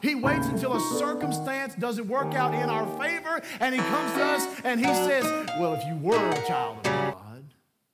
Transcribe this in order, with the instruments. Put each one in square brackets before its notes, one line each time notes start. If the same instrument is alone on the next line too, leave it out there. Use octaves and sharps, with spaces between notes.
[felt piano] D#2 A2 C#3 B5 G6
C3 A3
D#4 F4 C#6
B3 D4 A4
D#3 F#5
[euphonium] D#2 [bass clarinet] D#3 [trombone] G4 [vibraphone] G#5
[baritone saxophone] E3 [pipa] F#3 A3
[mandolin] C#4 D#4 [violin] F#4
[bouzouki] F#3 D4
D#4 D#5
F5
D#4 E4 G#4
A#4 F#5
C#3 F#3 G3 C#4